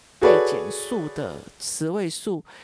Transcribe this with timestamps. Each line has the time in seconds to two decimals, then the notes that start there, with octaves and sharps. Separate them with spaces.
0.21 F#4 G#4 A4 B4 C#5 D5